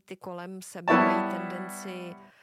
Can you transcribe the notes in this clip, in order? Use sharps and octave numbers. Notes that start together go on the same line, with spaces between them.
G3 B3 E4 C#5 A5